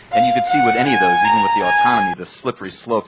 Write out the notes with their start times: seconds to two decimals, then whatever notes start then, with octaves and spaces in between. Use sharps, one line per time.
0.12 F5
0.49 F#5
0.88 G#5
1.25 A#5
1.63 G#5